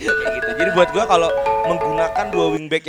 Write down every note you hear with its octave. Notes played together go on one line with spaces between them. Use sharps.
A4 F#6
E5
A4 G#6
E5 F#6
F#5 B5
A4
A4
C#5
G#5
A4 A5
E5
A4 A5
E5
F#5
G#4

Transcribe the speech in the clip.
Kayak gitu. Jadi buat gua kalau menggunakan dua wingback